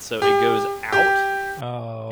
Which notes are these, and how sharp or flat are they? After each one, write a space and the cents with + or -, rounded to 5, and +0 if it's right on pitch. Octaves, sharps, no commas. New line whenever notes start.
G4 +30
G4 +0